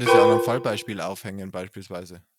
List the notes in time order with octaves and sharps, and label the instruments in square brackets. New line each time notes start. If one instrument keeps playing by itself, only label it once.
[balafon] F4 A#4 B4 G5 B5 C6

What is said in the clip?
das ja an einem Fallbeispiel aufhängen, beispielsweise.